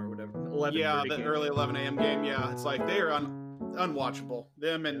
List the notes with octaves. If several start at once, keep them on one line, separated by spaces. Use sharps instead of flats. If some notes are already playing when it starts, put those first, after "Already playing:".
Already playing: G#2
E3 B3
G#2
E3 B3
B2
A3 E4 G#4 B4
B2
A3 E4 G#4 B4
C#3
F#3 A3 C#4
C#3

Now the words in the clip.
or whatever. Eleven. yeah, the early 11 a.m. game. Yeah, it's like they are un, unwatchable. Them and